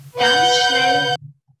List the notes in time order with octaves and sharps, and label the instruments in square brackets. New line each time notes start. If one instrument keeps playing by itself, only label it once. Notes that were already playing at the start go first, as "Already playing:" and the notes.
[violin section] B4 F#5 G6